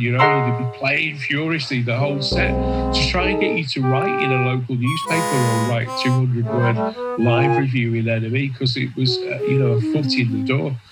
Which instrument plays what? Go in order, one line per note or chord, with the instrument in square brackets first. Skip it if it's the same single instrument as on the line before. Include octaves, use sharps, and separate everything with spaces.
[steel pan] G#4 D#5 F#5 A#5 C6 E6
[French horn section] G3 C4 G4
[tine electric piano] B1 [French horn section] G#3 B3 C4
[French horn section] D#4 G#4 A4
[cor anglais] G4
[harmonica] C#6
G#3 F4 B4
C4
[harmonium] C#3 A3
G3 C5
G3 A3
B3
A#2 G#5
[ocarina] F#4
G#4
D#4
C4
C4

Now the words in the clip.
your own and they'd be playing furiously the whole set to try and get you to write in a local newspaper or write 200 word live review in NME because it was, uh, you know, a foot in the door.